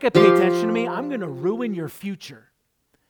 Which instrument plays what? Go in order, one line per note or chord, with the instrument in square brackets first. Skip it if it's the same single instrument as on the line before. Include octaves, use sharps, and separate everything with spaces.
[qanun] F3 G4 F5 C6